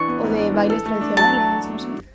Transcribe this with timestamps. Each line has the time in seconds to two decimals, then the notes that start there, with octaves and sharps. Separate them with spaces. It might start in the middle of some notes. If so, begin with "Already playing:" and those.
Already playing: E3 D4 C#6
0.08 B3
0.24 G#2
0.39 D4
0.54 E3
0.70 A4
0.86 A3
1.01 D4
1.17 F#3 A5